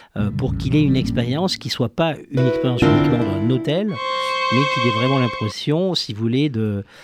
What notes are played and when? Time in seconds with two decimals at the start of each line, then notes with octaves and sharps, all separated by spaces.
0.19 G2 B2 A3
0.32 B2 D3 G3
0.47 A1 E2 A2 C#3
0.67 B2 D#3 F3 G3
0.86 G1 E3 G3 C#4
1.04 A2 A#3 C#4 D4
2.37 E4 F#4 B4
2.82 D3 C4 D4 E4 F4 A#4
3.21 E4
3.93 C5 C#6